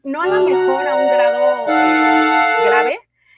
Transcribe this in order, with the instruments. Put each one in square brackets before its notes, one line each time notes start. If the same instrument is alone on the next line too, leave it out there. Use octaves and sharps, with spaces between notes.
[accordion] D2 D4 F6 [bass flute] F#4
[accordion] F#5 A#5
[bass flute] D5
[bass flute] D#4 [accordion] A4 F5 F#5
[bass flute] A#4